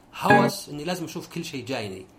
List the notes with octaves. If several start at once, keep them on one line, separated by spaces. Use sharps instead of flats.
C#3 F#3 A#3 C#4 G#5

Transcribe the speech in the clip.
هوس إني لازم أشوف كل شيء جايني.